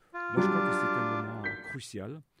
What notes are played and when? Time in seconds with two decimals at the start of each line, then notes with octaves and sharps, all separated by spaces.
0.14 F4
0.37 F#3 G3 D4 F4 D6
1.44 G6 B6